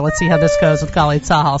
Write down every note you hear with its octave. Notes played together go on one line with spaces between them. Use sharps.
D#5
A#5
D5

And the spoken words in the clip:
Let's see how this goes with Galei Tzahal.